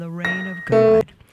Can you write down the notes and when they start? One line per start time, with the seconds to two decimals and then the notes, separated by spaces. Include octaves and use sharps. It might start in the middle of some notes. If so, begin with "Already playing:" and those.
0.25 A#6
0.72 A3